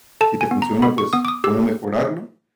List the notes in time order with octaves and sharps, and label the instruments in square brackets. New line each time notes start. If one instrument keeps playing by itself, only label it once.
[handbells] A4 A5
G#5
B3
A#5
B3 B5
C#6
B3 D#6
D6
D#6
G4 E6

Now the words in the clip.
si te funciona, pues cómo mejorarlo,